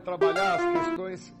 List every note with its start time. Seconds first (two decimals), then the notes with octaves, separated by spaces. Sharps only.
0.21 G4
0.36 F5
0.58 F4
0.75 E4